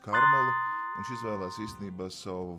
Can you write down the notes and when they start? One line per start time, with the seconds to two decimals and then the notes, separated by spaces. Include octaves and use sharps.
0.12 A#5 C6 D#6 F#6 A6